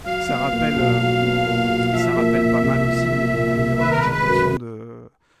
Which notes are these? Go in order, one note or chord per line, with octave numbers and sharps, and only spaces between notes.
F#3 F5
B3
A#2
B1
F#3
B3
A#2
B1
F3 E5
A#3
A#2
C2
F3
A#3
A#2
C2
D#3 B4
A#4
B4
G#3
B4
F#2